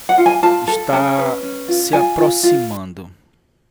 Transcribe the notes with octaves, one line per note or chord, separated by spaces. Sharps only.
F#5
F4
G#5
F4 A5
A4
C#4 A5
B4
C#4
F4
F4 G#5
F4
F4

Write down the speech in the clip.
está se aproximando,